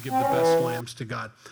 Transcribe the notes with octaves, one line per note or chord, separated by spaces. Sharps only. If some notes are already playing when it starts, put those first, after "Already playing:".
C4
C#4
E3